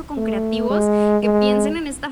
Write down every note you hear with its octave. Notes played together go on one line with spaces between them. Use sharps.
A3
G#3
G#3